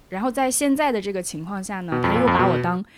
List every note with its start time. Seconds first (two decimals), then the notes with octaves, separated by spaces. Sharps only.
1.92 B2
2.04 F2
2.16 A#2
2.27 F2
2.39 B2